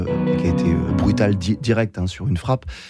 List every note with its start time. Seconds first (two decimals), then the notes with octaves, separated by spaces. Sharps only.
0.07 D#2 D#3 F#3 B3 B4
0.27 B4
0.46 D2 C#3 F#3 B3
0.86 B2 G#3 C#4